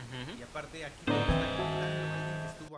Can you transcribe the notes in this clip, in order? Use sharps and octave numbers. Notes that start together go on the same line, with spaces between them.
A2 D3 B3 D4 C5 D5 D#5 A#5
D#3 C4 B4 E5 G#5
F#4 E5 A5